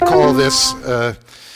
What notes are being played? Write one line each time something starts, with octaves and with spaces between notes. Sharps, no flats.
F4
F#4
C4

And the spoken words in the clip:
call this uh,